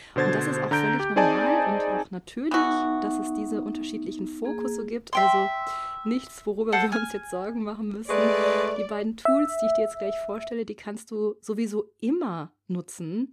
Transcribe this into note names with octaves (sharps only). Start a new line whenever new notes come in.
B2 D3 C5 G#6 A6
D3 A#5 G6 D7
G4
C4 D#4 G#4 D5 G#5 A5
E3 B3 D#4 F#4
A#3 G#4
E5 G5 C6
A4 C5 F#5
G#5 F6
G#3 A3 B4 D5
E5